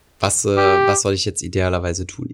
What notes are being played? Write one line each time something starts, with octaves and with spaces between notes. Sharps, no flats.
G4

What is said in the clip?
was, äh, was soll ich jetzt idealerweise tun?